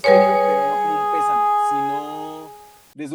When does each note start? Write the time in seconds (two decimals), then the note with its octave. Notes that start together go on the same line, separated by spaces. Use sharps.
0.04 G3 G#4 B4 C#5